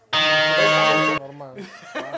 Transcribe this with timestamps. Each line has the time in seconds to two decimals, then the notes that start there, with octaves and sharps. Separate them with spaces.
0.14 D#3
0.58 C#5